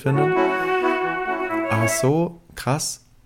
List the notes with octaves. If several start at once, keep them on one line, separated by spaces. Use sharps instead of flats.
A4
A2 F#4
F#3 A3 C#4 E4
E3
B3 E4
E3
A3 C#4 E4
F#4
A2 E4
C#5
A3 C#4 E4
C#5
E5